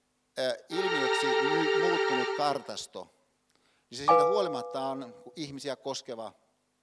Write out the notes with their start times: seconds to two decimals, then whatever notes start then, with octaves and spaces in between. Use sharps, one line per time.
0.69 G4 A4 A#5 F6 A#6
4.08 B4 F5 G#5 D6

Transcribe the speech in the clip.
ilmiöksi muuttunut kartasto, niin se siitä huolimatta on ihmisiä koskeva